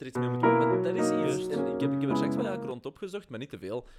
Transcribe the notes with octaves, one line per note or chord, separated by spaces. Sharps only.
B2
A#3 E4 A#4
F#3
A#3 D#4
F#3
A#3 C#4 G#4
C#3
G#3 B3 E4 G#4
A#3